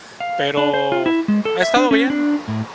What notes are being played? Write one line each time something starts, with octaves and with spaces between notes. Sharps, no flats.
F5
D4
C5
F4
E4
G#3
A4
E5
D4
C#4
D4
A2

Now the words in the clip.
pero ha estado bien,